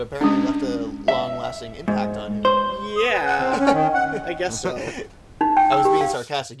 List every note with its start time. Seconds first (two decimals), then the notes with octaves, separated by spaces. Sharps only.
0.21 G#3 C#4 D4
1.08 E5
1.88 G#2
2.45 C5
2.97 D#6
3.12 B4
3.25 F#5
3.40 C4
3.59 C#4
3.72 D#3
3.94 F#5
5.41 D#4
5.57 G5
5.72 E6
5.85 G4
6.01 F5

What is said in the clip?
apparently left a long-lasting impact on you. Yeah, I guess so. I was being sarcastic.